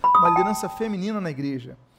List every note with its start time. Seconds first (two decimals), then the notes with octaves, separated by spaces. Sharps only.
0.04 B5
0.15 D#6
0.25 A5
0.36 G5